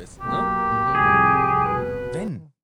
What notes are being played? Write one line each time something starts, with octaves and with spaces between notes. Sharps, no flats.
B1 A#3 G4
C2 F2 A2 G#4
B2 B4